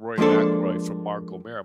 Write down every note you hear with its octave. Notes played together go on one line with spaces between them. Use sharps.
F3 G#3 A#3 D4 A4